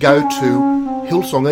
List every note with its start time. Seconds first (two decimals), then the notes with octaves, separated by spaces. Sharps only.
0.08 D4
0.24 C#4
0.86 C4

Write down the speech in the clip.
go to Hillsong